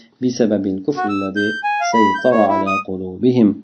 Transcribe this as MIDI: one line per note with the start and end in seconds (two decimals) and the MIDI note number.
0.97 1.06 66
1.09 1.26 88
1.36 1.60 91
1.64 1.80 80
1.81 1.91 77
1.93 2.14 83
2.15 2.29 91
2.31 2.45 73
2.49 2.61 64
2.67 2.79 87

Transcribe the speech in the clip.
بسبب الكفر الذي سيطر على قلوبهم.